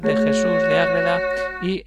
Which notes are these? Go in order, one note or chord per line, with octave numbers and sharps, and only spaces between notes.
A3 F#4 G#4 C#5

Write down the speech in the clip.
de Jesús de Ágreda y